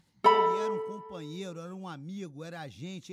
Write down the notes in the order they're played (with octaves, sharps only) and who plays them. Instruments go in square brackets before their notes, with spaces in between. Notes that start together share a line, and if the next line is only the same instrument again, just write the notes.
[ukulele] A4 B5